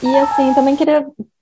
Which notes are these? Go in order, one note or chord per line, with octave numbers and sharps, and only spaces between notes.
A#5
A5
E6
G#5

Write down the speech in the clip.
E assim, também queria,